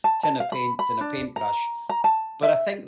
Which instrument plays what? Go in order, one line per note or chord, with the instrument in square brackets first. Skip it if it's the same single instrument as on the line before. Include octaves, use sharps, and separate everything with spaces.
[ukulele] A5
A5
F5
B5
B5
D4
A#5
A#5
A5
E5